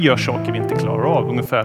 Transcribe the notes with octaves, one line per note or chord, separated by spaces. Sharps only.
A2 E3
E4
F4
G4
C3 E3 A4
G4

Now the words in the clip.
gör saker vi inte klarar av, ungefär